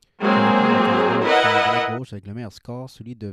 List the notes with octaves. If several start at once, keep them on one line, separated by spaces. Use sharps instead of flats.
F#3 G#3 A#3 C4 G#4
E4 A#4 B4 D#5 F#5